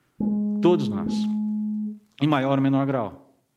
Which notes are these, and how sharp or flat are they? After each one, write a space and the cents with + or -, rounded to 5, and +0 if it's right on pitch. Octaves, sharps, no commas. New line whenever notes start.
G#3 +5
G#3 +35